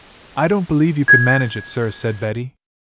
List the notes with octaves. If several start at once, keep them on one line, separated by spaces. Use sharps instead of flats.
G#6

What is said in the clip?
I don't believe you could manage it, sir, said Betty.